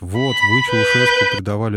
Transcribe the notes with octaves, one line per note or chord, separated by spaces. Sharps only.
B5
B4 G6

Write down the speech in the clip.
вот, вы Чаушеску предавали